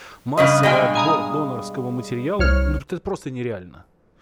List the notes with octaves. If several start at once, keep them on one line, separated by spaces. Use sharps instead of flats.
G2 C#3 D#5
G2 B2 G#3 D#5 G5 G#5
G#5 A#5 D#6
C2 C#5 F6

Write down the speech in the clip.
массовый отбор донорского материала, ну, это просто нереально.